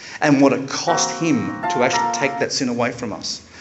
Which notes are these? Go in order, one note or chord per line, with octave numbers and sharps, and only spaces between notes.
A#3 C4 F#4
F4 F5 A5
A#3 A4 A#5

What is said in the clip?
and what it cost him to actually take that sin away from us?